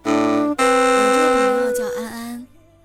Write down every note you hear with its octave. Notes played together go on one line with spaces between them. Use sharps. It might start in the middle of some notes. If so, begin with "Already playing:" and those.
A2 D4
C4 B4